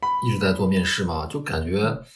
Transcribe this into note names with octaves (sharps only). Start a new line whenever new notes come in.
B5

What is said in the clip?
一直在做面试嘛，就感觉